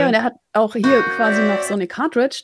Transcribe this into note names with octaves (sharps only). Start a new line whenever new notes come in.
F#2 A#3 F#4 G6
C4 C#4 D5 E5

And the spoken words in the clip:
Ja, und der hat auch hier quasi noch so eine Cartridge.